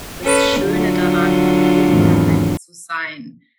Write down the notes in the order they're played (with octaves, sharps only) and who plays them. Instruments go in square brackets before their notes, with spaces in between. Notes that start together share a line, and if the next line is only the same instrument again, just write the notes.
[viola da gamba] C#4 A4 B4
D3 F#3 F4
[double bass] G#1 E2